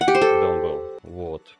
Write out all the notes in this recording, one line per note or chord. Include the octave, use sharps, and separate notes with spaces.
F#5
G4
C5
A4